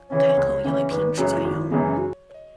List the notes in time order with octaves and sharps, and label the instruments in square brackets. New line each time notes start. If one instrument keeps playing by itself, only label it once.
[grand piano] C#3 E3 C#4 [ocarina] C#5
[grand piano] C#2
C#3 E3 C#4
[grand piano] G#1 [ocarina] B4
[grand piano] F#2 C#3 E3 G#3 [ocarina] F#4
[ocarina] E4
[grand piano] G#1 [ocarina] F#4
[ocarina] E4
[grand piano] F#2 C#3 E3 G#3 [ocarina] B3
[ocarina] C#4
F#4